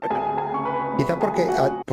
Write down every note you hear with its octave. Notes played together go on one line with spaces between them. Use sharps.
A5
D2 G#4 G#5
G#4 G#5
C#3 C#6
B4 B5
D2
G#4 G#5
F#3
F#4 F#5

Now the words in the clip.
¿eh? Quizá porque,